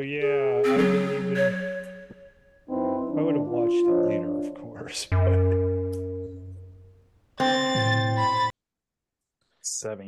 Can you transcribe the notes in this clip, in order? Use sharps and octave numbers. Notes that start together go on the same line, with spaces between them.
G#4
C4
F#3
C#5
F#2 C4 D#4 E4 B4
D#3 D4
F4
F3 D4 C5 C#5 D#5
D4
F#2
C4 A6
A2
B5 A6